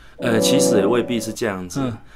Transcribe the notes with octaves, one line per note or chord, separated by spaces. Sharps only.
E3 F#3 B3 C#4 B4 D5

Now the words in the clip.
呃，其实也未必是这样子，嗯